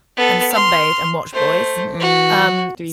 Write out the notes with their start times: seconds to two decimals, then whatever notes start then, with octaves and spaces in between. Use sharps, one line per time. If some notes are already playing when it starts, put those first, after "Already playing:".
0.17 B3 A4
0.52 C6 F6
1.34 A3 C5
2.00 F#4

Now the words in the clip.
and sunbathed and watch boys um dreamy.